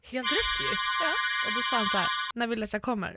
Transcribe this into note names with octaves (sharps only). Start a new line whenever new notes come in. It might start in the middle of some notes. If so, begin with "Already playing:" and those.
C6 D6 F#6 G#6 A#6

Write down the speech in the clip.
Helt rätt ju. Ja, och då sa han så här, när vill du att jag kommer?